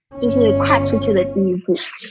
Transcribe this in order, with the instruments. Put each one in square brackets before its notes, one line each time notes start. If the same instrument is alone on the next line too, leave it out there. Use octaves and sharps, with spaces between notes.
[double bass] G1 C#4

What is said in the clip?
就是跨出去的第一步。